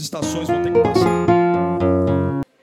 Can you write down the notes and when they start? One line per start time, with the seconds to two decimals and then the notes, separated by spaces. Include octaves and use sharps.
0.22 F2 D#4
0.48 F3 F4
0.75 F2 A#4
0.85 G#4
0.95 F#4
1.01 F3 G#4
1.28 F3 F4
1.54 F#2
1.80 F#2
2.07 C#3